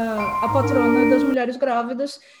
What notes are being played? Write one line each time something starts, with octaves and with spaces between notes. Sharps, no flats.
C6 D7
G#2 A#5
D4 A#4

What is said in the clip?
a patrona das mulheres grávidas